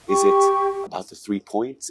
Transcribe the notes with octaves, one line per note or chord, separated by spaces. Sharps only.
G4 G5 C#6